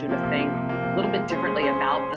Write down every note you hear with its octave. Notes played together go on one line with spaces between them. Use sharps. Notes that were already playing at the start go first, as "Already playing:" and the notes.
Already playing: C3
F3 A#3
C3
F3 A#3
C3
F3 A#3
C3
F3 A#3
G#3
C#4 G#4 C5
G#3
C#4 G#4 C5
G#3
C#4 G#4 C5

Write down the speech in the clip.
you to think a little bit differently about the